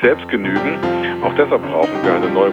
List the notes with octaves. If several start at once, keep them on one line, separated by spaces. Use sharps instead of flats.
F2
C3 F3
G3 G4
F2 F3 F4
C3 F3
G1 C#4
D#4
G4
F2 C3 F3 G#3 F4
G3 G4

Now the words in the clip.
selbst genügen. Auch deshalb brauchen wir eine neue